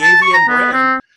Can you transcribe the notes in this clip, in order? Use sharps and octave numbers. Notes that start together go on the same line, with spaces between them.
A5
C#6
A#5
B3
C4